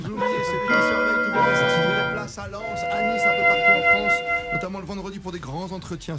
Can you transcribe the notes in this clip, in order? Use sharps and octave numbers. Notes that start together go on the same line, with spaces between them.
B4
A#3 D#4 C#5 F6 C7
F2 C#3 B4 G5
B4 F5